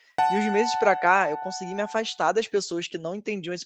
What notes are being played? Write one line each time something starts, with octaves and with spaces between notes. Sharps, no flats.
F#5 A5